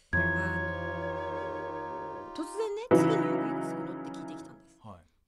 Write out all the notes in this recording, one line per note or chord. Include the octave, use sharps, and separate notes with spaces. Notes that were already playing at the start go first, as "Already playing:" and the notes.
F2 E3 D#4 F4 G4 C#5 G#6
C#3 E3 F#3 D#4 E4 B4